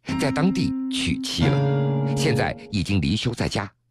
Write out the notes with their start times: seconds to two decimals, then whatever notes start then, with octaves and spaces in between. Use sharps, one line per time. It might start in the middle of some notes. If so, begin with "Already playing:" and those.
0.09 C4 A#5
1.41 A2 C#3 A#3 D4 G#4 F5